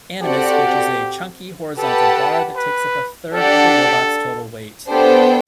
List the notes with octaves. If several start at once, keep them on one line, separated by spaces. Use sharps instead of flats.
C4 F#4 G4 A4 D5 F#5
G4 A4 B4 F#5 A5
B4
D4 G4 A4 D5 F#5
B3 D4 G4 A4 C5 G5